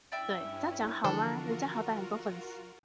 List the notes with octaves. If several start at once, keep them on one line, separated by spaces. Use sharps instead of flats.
G2 C#4 E4 D5 E5 G5
D3 E3 F3 D4 F4 F#4 A4 A#4